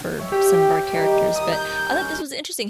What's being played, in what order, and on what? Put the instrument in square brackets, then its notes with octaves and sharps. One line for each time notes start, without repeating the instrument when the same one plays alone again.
[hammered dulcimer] C#5 E5 G5
[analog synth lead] G4
[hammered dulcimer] D#3 G3
[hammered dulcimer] A#5 [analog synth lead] D#6
[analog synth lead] G6
[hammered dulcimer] C#4 F4